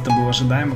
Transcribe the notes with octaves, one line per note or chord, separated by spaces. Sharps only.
G#5